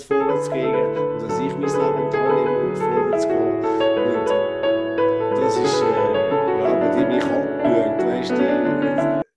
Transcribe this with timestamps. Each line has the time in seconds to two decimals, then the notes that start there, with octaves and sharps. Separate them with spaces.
0.11 G#4
0.20 A4
0.29 D3 B4
0.52 E4
0.62 A3 A4
0.73 B4
0.96 D3 B4
1.29 F#3 A4
1.63 D3 G#4
1.74 B4
1.80 A4
1.96 A3 B4
2.14 G#4
2.25 A4
2.29 D3 B4
2.46 B4
2.63 F#3
2.80 A4
2.91 A4
2.96 G#3 G#4
3.13 E4
3.30 A2 F#4
3.63 A2 A4
3.80 C#5
3.96 G#3 B4
4.14 A4
4.26 B4
4.30 G#3 C#5
4.63 A2 C#5
4.97 A2 B4
5.20 A4
5.31 G#3 B4
5.41 A4
5.56 F#4
5.64 C#3 G#4
5.73 B4
5.81 A4
5.93 A4
5.97 A3 B4
6.14 C#5
6.31 C#3 A4
6.48 F#4
6.65 F#3 E4
6.81 D4
6.98 C#3 C#4
7.12 D4
7.25 C#4
7.32 A3
7.59 D4
7.65 C#3 E4
7.99 F#3 F#4
8.30 A3 B3
8.39 C#4
8.48 D4
8.65 D3 D4
8.82 C#4
8.98 D3 E4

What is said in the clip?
vorwärts gehen und dass ich mein Leben und Hand nehme und vorwärts gehe. Und das ist, äh, ja, bei dem ich abgeschaut, weißt du, äh,